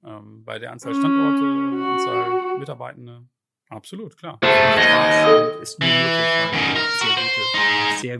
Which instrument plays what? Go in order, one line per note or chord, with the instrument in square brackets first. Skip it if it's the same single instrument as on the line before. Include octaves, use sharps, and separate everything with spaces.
[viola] C#4
F#4
[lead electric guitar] A3 [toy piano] F#4 C5 [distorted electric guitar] G#4 A5
[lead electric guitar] D#2 [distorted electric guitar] D#5
[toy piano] A4 D#6 E6
[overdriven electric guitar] E3
F#2 D#3
A#4
F#4
C5
G#3 D#4